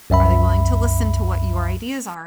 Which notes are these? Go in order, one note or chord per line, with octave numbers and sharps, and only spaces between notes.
C2 F#2 E5 B5